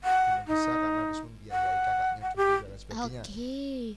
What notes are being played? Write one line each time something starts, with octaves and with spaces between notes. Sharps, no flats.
F#5
D#4
F#5
F#5
G4